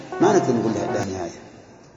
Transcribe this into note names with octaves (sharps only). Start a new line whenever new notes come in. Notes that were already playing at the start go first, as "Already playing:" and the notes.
F#4
C3 F3 F4
D#4
F4
A#2 D#4 F#4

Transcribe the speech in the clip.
ما نقدر نقول لها نهاية.